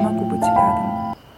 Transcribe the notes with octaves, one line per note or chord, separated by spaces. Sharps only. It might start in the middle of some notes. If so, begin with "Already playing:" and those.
Already playing: A2 F3 E5 G5
F5 A5
G5 B5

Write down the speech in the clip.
могу быть рядом.